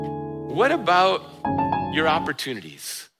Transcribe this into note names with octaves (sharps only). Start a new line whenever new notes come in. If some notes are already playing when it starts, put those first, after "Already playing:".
Already playing: E2 D3 A3 G#5
G#1 F#2 C#3 F#3 G#5
A5
G#5